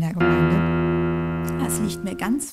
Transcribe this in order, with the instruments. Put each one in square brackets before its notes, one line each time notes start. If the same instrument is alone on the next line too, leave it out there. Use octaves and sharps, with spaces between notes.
[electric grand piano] E2 [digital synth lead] F4